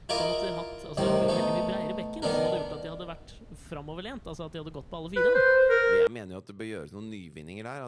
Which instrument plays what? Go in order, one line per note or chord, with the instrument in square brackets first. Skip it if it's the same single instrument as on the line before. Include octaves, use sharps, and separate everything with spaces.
[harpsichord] E4 F4 A#4 D#5 A#5 D6
C2 A2 D#3 C4
A3 B3 D#4
D#3 B3 D4 A#4
[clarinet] B4
C5
A#4